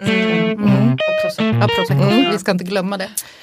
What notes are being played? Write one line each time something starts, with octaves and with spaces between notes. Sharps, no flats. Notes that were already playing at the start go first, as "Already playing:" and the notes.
A3
C3
D#5
A3
A#2
A#4
C#3
F4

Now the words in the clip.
Mm. Mm. Och prosecco. Ja, prosecco. Mm. Vi ska inte glömma det.